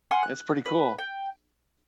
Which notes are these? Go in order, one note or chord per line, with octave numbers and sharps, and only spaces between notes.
F#5 G#5 C6 F6
F#6
B4
G5